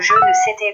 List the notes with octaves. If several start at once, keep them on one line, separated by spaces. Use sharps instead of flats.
D6
E6
F#5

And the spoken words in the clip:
jeu ne s'était